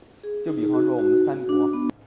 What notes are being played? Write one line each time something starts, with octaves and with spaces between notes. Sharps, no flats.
G#4
D#4
F#4
F#4
F#4
D4
B3